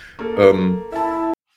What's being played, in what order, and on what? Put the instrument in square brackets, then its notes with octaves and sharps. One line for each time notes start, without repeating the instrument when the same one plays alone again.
[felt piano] A#3 A4
[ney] E4 [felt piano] E5 A5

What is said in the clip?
ähm,